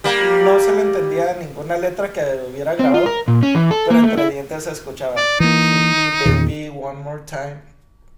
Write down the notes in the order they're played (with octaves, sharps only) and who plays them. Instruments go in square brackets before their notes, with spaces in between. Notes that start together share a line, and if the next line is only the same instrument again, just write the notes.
[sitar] G3 A#3
[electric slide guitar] C4
F4
A#4
A#2
C#4
E3
A4
A#3
A3
E4
[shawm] D5
[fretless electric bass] E3 A#3 [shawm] D#4
[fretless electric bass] E2 A#2 D#3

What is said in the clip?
no se le entendía ninguna letra que hubiera grabado, pero entre dientes se escuchaba Hit me baby one more time.